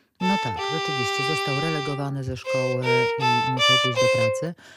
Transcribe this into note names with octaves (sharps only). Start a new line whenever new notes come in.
A4
G4
C5
A#4
A4
D5
C5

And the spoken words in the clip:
No tak, rzeczywiście. Został relegowany ze szkoły i musiał pójść do pracy.